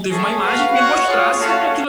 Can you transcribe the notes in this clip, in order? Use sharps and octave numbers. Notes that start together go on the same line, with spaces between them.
A3 C#4 G#4
F#4 B4 F5
F#4 C#5 F#5
F4 G#4 C#5
A3 C#4 F#4 C#5 F5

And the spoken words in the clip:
teve uma imagem que me mostrasse que aquilo